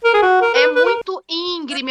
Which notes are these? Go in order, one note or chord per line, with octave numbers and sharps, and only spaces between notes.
A#4
G#4
F#4
A#4
B4
B4
A#4